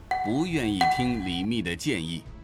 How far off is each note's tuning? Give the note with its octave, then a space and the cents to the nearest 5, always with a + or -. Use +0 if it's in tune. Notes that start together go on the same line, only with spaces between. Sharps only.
F#5 +15
F#5 +20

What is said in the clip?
不愿意听李密的建议，